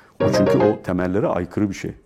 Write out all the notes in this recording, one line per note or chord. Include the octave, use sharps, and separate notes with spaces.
C3 D#3 G3 A#4 C#5
C5 D#5
A#4 C#5
G#4 C5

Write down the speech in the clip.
o çünkü o temellere aykırı bir şey.